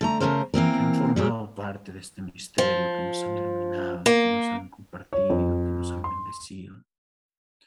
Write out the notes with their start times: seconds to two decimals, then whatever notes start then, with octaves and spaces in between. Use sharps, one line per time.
0.01 D3 A3 A#5
0.20 C#3 F3 A3 C#4 A#4 C5
0.54 E3 A#3 C4 A#4
1.16 G#2 F#3 G3
2.58 F3
4.06 A#3
5.13 C#5
5.30 F2
6.04 C6